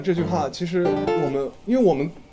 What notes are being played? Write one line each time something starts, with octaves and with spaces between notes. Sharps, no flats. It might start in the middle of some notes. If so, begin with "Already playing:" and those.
G2 F3 A3
F2 D3 G3 D4 G4
G4
F4 A4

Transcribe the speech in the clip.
这句话其实我们，因为我们